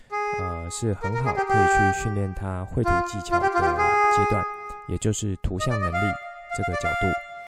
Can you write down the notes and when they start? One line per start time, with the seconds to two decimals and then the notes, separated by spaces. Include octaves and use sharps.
0.12 G#4
1.02 A#4
1.14 A#4
1.25 G#4
1.37 G4
1.49 G4
2.85 F4
3.32 F4
3.42 G4
3.54 F4
3.61 G4
3.65 F4
3.77 G#4
5.60 D#5
5.70 D5
5.82 D#5
5.93 F5
6.51 F5
6.62 F5
6.73 D5
6.84 F5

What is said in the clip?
呃，是很好可以去训练他绘图技巧的阶段，也就是图像能力这个角度。